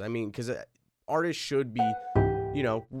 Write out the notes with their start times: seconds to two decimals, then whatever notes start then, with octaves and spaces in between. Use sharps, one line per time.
1.79 B4 F#5
2.15 C#2 G#2 E3 G4